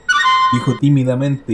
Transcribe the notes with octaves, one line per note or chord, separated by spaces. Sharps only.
F#6
D6
A#6
C6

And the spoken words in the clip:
dijo tímidamente